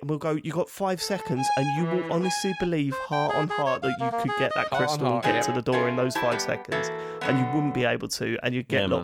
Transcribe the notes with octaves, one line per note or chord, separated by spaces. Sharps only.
A4
G#5
E3
G#5
C5
G5
G#4
G#4
C#5
F5
A#3
A#3
G#4
D#5
F#5
D3 F#3 C#4 D#4 G#4
A3 C#4 F4 A#4
E4 G4 C5 A5
G3 B3 G4
E3 A#3 F#4 A4 B4
D3 F#3 B3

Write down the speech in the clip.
And we'll go. You got five seconds, and you will honestly believe, heart on heart, that you could get that Heart crystal heart, and get yep. to the door in those five seconds, and you wouldn't be able to, and you'd get Yeah, man.